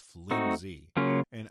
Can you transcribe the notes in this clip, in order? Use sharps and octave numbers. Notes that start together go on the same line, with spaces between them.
A3 C4 D#4 F#4
C#3 F#3 A#3 C#4 F4